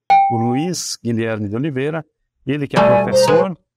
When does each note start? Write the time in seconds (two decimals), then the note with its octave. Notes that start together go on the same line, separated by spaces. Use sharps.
0.10 G5
2.76 B2 G3 A3 D5 G#5
3.12 C5 A#5
3.28 G#3 B4 C5